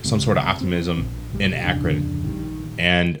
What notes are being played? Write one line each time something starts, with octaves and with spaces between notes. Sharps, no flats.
C#2 C3
C4
A#1
E1 B1 G3
D1 F2 C#3 D4
A#1 D#3 F3 G3